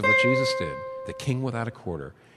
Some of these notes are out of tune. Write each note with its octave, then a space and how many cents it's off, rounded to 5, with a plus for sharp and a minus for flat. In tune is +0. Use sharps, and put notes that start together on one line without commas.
C5 +10